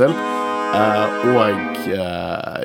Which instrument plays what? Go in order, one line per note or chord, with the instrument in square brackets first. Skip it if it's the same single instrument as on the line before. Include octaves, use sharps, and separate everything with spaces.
[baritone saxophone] G#3 [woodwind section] B3 D#4
[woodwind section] G#2 A#3 G4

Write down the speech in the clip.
til. Uh, og uh,